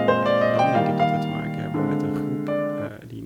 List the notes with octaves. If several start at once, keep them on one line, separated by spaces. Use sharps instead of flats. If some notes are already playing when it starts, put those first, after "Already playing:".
Already playing: A#2 G#3 C4 D#5 F5
C5
D5
D#5
G5
D#3 G3 A#3 F5
F5
D3 G#3 C4
D5